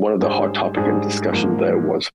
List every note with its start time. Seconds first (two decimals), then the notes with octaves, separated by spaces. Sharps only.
0.20 G#2 G3 D4 G#4 C5
0.76 G#2 G3 D4 G#4 C5
1.32 G#2 F3 A#3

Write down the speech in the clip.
one of the hot topic in discussion there was,